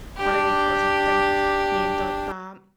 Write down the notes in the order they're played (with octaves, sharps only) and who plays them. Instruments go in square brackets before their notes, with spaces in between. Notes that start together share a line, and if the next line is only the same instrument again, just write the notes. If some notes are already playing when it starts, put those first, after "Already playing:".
[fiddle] D4 G4